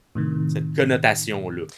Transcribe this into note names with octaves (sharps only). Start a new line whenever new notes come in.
A2 C3 D#3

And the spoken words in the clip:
cette connotation-là.